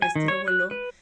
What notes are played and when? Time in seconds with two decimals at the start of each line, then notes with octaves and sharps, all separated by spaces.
0.02 G#5
0.16 D#3
0.28 C#5
0.48 F#6
0.71 B4